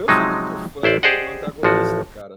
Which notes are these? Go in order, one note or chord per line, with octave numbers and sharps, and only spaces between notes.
C3 F3 F#3 G#3 D#4
A1 E4 C5 D5
G4 G#4 C5 D5 D#5 F#5
A1 F3 F#4